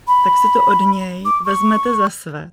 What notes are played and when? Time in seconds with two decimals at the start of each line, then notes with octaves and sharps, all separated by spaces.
0.07 B5
1.25 D6
1.45 C#6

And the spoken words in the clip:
tak si to od něj vezmete za své.